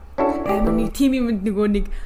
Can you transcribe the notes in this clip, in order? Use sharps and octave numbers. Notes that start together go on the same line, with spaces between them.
C#4 D4 E4 F#4 A4
G4 D5
E3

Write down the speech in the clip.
Амар нэг тим юмд нөгөө нэг